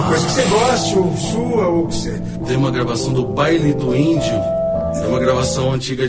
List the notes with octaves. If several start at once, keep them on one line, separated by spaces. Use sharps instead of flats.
A#1 A2 E3 A3 F4
A#1 A2 E3 A3 E4
A#1 A2 E3 A3
A#1 A2 E3 A3
C2 C3 F3 E4
C2 C3 F3 G4
G4
C2 C3 F3 A4
D5
C2 C3 F3 E5
E5
E2 E3 A3 D5
D5
C5
E2 E3 A3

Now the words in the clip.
ah. coisa que você goste, ou sua, ou que você. Tem uma gravação do Baile do Índio. É uma gravação antiga